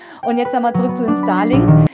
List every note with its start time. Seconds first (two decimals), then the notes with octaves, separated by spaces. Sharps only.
0.23 G5
0.45 B4
0.74 F#3
0.89 B3
1.08 D4
1.23 B5
1.38 C7
1.53 A#1
1.68 D#3